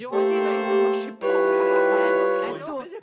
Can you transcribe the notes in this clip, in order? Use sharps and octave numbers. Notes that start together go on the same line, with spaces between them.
A3 A#3 G4 A4 C5
G3 E4 F4 G4 B4 C#5